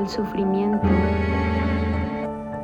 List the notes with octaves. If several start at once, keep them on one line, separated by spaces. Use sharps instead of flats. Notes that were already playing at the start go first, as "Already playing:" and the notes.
E2 G#2 G3 A3 A#3 C#4 G#4